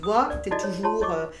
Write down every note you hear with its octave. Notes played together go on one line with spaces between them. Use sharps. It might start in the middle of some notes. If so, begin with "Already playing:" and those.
D#6
A#4 D5
D#4 E4 F#4 A4 D5 D#5
C#5
F4 C#5 A5 C6
C#5 D#5 C#6 D6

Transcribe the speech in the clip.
vois, tu es toujours, euh,